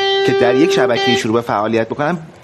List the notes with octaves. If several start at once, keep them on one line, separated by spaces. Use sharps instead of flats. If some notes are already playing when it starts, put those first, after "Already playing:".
Already playing: G4
G4